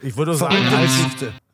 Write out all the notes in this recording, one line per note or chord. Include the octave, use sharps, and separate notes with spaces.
G3
B2
C3